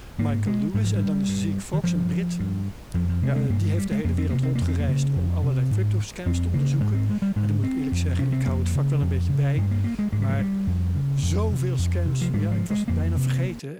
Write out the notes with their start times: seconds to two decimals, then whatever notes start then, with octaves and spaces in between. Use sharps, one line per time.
0.18 G#2 A#3
0.47 G#3
0.74 G#2 G3
0.84 F3
0.95 G3
1.28 G2
1.73 D#3
1.84 G2 F3
2.40 G2
2.94 F2 F3
3.09 F3
3.22 C3 G#3
3.36 G#3
3.49 G2 A#3
3.64 G#3
3.78 G3
3.91 G#3
4.05 F2 A#3
4.18 C4
4.30 C3 A#3
4.43 C4
4.55 A#3
4.61 F2
4.68 C4
4.79 A#3
4.88 C#3
5.16 F2
5.43 C3
5.71 G#2
6.26 F2 C4
6.54 C#3 A#3
6.81 G#2 G#3
6.94 C4
7.09 G#3
7.22 G3
7.36 G#2 G#3
7.64 C4
7.92 F2
8.19 C3 C#4
8.33 C4
8.46 F2 A#3
8.75 C#3
9.02 F2
9.29 C#3
9.57 G2 G#3
9.71 A#3
9.84 A#3
9.99 G#3
10.12 G#2 G#3
10.22 G3
10.30 F3
10.39 G3
10.67 F2
10.95 C#3
11.23 F2
11.51 C3
11.79 F2
12.06 C3
12.21 F3
12.34 G#2 G3
12.51 F3
12.70 G#3
12.88 F2 A#3
13.16 C3